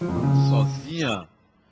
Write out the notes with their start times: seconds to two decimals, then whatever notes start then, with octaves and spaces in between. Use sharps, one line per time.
0.01 F3
0.09 F2
0.16 A#2
0.23 C#3